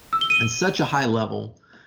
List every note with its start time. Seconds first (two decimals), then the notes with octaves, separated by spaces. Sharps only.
0.13 E6
0.21 G7
0.30 D#7